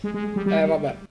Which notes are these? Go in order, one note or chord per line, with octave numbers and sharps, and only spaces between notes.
G#3
G#3
G3
G3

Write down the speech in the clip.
eh, vabbè.